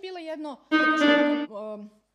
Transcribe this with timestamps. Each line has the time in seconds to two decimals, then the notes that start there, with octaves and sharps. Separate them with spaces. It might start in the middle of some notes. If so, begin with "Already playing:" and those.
0.72 D#4
1.01 D4